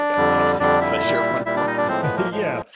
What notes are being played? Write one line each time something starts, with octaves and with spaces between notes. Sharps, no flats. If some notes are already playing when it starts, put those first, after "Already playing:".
Already playing: D4 D5
F2 D3 G3
F2 D3 G3 D4 D5
E4 E5
A#2 G3
A#2 G3 E4 E5
D4 D5
D#4 D#5
D4 D5
A2 F3 G#3 C4 C5
B3 B4
A#3 A#4
A2 F3 G#3